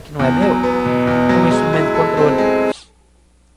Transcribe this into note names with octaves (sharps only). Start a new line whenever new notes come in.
E2
F#3
B3
B2
E2
F#3
G#3
E4
A4
C4
G#3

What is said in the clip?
que não é meu como instrumento de controle.